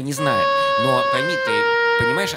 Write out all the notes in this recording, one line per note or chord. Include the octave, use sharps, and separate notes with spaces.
C#5
C5
A#4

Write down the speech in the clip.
не знает. Но пойми ты, понимаешь,